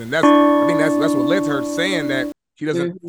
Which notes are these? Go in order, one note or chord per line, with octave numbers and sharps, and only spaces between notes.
D4 E4 D5 C#6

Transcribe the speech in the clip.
And that's I think that's that's what led to her saying that she doesn't mm-hmm.